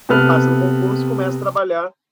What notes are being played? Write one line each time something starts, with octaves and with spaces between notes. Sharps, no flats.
C3 B3 A4 B4 F6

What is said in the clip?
passa no concurso começa a trabalhar